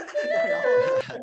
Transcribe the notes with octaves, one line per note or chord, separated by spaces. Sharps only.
D5
E5
D5
B4
C5